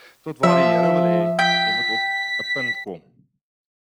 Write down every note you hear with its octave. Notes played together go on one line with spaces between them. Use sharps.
F3 E5
G5 G6 B6